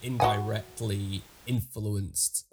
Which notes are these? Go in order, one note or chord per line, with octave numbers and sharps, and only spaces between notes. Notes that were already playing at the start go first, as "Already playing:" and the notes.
F#4 F#5 G#5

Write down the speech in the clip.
indirectly influenced